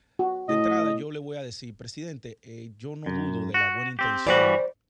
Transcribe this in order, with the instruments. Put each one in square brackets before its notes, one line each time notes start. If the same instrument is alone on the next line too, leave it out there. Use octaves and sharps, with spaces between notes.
[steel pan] F#4
[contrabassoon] A2 [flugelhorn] D#5
[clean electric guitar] F#2
F#4
C4 G4
[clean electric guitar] E3 G3 F#4 [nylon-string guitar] C5 D5